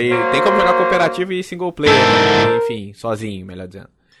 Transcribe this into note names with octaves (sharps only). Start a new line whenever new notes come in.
F#3 A#3 C5
G#2 E3 D4 A4 A#4 C5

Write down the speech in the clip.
aí, tem como jogar cooperativo e single player, né, e, enfim, sozinho, melhor dizendo.